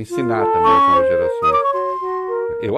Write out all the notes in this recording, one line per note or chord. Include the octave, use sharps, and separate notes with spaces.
F4
A4
C#4 C#6
C5
A#4
C#5 D#6
D6
C#6
F#4 C6
F#4
A#4